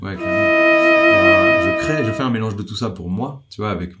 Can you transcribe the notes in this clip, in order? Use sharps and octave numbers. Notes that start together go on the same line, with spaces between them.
E4 D#5